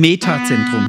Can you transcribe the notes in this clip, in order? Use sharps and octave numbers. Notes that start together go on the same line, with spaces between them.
B3